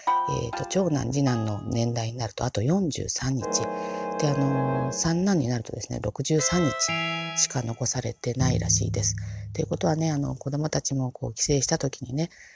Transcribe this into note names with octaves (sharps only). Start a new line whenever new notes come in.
F3 F#5 G5 B5
G3 F4 A5
G#4
E2 D#3 F#3 A3 C5 G#5
C5 E5
E3 G#5 C7 D7 F7
D2 G#2 E3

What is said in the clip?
えっ、ー、と、長男、次男の年代になると、あと43日。で、あの、三男になるとですね、63日 しか残されてないらしいです。ということはね、あの、子供たちもこう、帰省した時にね、